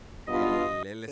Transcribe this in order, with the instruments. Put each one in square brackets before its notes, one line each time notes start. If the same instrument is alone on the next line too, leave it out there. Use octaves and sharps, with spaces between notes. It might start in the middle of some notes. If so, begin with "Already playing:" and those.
[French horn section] B2 G3 B3 D4 F4 [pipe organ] D#5